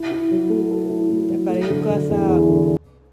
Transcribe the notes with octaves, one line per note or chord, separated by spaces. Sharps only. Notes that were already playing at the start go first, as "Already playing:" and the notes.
Already playing: E4
E4
F#3
A3
A4
E4
A3
F#3
A3
D3
D3
E2
E2
D3